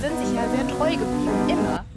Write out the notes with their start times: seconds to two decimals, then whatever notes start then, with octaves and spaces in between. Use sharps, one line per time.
0.08 B3 D#4
0.22 G3
0.37 B3 D#4
0.52 C#3
0.67 F#3 B3
0.82 C#3
0.96 F#3 B3
1.12 D3
1.27 G3 B3 D#4 G#4
1.41 D3
1.56 G3 B3 D#4 G#4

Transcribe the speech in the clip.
sind sich ja sehr treu geblieben, immer.